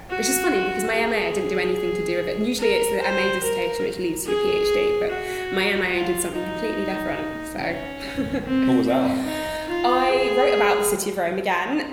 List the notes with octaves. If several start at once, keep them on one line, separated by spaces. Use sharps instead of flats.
F#4
G#4
A#4
C5
A#4
G#4
F#4
F4
D#4
C#4
C4
C4
D#4
F4
G#4